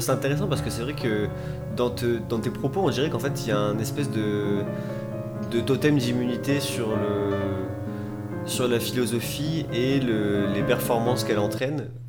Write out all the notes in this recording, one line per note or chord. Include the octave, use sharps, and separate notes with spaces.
D3 C#5
D2
D2 C#5
D2
F#3 C#5
D2
C#5
D2
C#5
D2 D5
C#5
F#2
F3
G#3
G#3
F3 D5
F3
C#3
C#3
A2
G#3
G#3
F3
D#5
F3 D5
F3 C#5
A2 D#5
G#3 E5
G2 D#5
G3 D5
D#3 C#5
G3 C5
G2 C#5
G3
D5
G2 D#5
G2
D5
G#2 C#5
G#2
G#3
G#2
F3 C5
G#3
G#2 C5
G#2
D2 C#5
C#3
E3 C5
C#3
E3 C#5
G#3 D#5
D5
C#5
C#3 C5
G#3
A2 C#5
E3
C5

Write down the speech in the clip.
c'est intéressant parce que c'est vrai que dans, dans tes propos, on dirait qu'en fait, il y a un espèce de, de totem d'immunité sur, le, sur la philosophie et le, les performances qu'elle entraîne